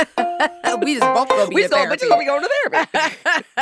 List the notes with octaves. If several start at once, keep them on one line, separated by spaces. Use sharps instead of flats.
F4
F4
C4
C5
F5